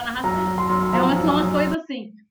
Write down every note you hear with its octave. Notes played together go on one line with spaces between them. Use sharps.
F#2 A#5
F#2
C6
F#2
C6
F3 A#5
F#2
G#5
F#2